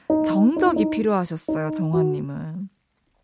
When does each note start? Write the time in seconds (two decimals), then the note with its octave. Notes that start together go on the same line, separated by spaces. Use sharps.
0.10 D#4
0.56 D#4
0.66 E4
0.76 D#4
1.48 D#4
1.93 F#4